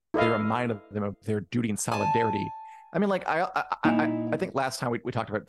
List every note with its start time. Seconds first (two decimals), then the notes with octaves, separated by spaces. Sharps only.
0.14 E4 A4 D#5 F5
1.92 G#5 A5
3.85 A#2 D#4 E4